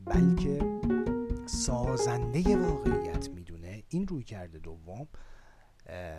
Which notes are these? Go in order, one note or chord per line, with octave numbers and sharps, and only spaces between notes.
F4
F3 F#4
F#3
G#3 G#4
A#3
F#4
G#4
B3 A#4
B3
A#3
A#3
C#4 A#4
G#4
C#4
B3 G#4
F#4
C#4 G#4
B3 F#4
C#4 G#4
C#4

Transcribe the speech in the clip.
بلکه سازنده واقعیت می‌دونه. این روی کرده دوم